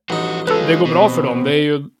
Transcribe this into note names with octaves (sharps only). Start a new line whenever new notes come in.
A1 F3 D#4 F#4
G#3 C#4 F4 A4 B4
B2 C4